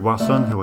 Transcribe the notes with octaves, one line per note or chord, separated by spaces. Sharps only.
C3 F3 A3 D5 E5
D#5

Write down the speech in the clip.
Wasson, who